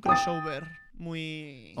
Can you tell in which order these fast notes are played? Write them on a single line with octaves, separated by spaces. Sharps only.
G5 D#6 A6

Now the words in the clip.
crossover muito